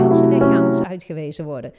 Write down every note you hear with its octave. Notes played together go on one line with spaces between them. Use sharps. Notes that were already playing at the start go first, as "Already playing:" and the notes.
Already playing: C3 F#3 A3 F#4
E4
C#4